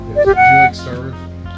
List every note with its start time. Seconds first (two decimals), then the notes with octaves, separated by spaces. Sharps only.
0.16 D5
0.26 G4
0.36 F#5